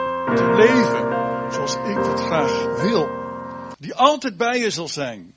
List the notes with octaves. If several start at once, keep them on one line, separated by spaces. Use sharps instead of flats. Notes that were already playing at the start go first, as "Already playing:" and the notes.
Already playing: F2 C5
C2 A#2 A#3 A#4
C5
A#4
A#4 D5
C5 F5
C5
F2 C3 G3 A#3 C5
A#4
A#4
C5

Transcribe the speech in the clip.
te leven zoals ik dat graag wil. Die altijd bij je zal zijn.